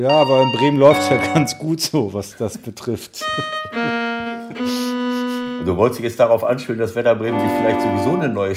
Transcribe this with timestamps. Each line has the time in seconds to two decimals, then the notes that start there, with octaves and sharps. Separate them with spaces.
0.09 A#5
0.91 G2 C#5 F#5
3.21 D#5
3.73 A#3
4.55 B3
7.26 B2 G3 B3 D4 F4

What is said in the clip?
ja, weil in Bremen läuft's ja ganz gut so, was das betrifft. Also du wolltest dich jetzt darauf anspielen, dass Werder Bremen sich vielleicht sowieso eine neue